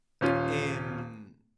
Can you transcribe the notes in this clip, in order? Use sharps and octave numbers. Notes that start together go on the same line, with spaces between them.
D#1 C#4 F4